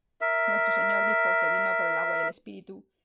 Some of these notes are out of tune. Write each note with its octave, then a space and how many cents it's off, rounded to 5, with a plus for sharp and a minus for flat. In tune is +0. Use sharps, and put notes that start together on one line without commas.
A#4 +0 E5 +0